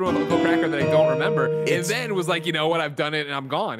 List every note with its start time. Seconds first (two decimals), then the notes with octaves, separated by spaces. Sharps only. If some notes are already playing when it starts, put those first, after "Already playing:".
0.06 C#4 D4 G4 B4
0.30 E4 B4 F5
0.80 D#3 A#4 D#5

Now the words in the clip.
one with Uncle Kracker that I don't remember. and then was like, you know what, I've done it and I'm gone.